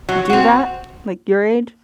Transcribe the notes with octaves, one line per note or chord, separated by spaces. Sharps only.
F#3
C4 F#4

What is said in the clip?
do that? Like your age?